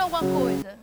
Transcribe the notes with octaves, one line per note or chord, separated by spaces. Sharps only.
C#3 F#3
C#3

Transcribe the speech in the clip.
alguma coisa.